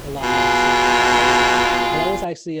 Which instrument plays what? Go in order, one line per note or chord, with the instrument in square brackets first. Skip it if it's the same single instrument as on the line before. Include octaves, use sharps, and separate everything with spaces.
[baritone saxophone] B2 [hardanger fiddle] F4 G#4